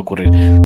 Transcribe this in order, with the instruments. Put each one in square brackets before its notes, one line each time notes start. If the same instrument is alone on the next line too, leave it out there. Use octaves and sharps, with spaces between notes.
[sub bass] F2